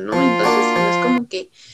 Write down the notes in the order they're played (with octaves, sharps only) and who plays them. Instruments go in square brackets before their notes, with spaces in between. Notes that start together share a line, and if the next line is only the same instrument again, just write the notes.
[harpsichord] F3 [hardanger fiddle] F4
[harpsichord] A#3 D4 F#4
F3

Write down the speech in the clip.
¿no? Entonces, no es como que